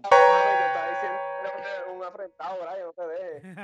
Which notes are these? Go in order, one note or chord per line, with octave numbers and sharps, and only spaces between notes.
B4 C#5 G5 A#5 C#6